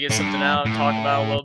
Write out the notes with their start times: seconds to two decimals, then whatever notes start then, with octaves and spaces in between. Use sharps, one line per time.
0.10 A2
0.18 G2
0.65 A2